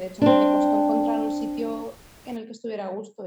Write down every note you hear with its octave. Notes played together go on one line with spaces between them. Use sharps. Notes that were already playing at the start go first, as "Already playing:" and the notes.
C4 D4